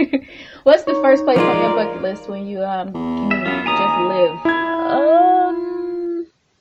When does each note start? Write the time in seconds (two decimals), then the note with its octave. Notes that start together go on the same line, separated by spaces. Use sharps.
0.87 D#4 C#5
1.36 F3 G#3 F4 A#4 D5
2.94 E2
3.31 E5
3.46 F#2 B3 F4
3.66 D#2 G#5 A#5 D#6
4.45 E4 G#6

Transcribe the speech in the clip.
What's the first place on your bucket list when you um can just live? Um,